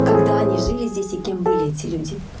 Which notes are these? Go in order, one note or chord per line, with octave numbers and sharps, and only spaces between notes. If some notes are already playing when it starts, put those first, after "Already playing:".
Already playing: A2 E3 G#3 C4
A4
G#4
A4